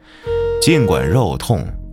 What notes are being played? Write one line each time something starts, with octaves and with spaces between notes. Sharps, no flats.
A#4
A#4